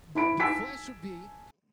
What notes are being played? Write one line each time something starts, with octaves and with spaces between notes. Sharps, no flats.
E4 B5 D7
G#5 A5 E6 B6 D7